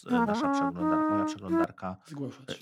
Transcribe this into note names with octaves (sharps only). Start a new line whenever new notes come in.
B3
A#3
G#3
A#3
D#4
C#4
D#4
E4